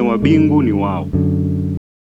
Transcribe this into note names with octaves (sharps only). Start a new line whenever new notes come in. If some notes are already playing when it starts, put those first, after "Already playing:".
Already playing: G#3
F#2 D3
F#2 D3